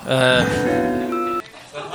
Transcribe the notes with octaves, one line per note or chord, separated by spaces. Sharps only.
G6
C4 D4 A4 B4 F#5
B3 D#4 E4 F#4 C#5 F5
F4 E6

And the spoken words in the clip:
Euh...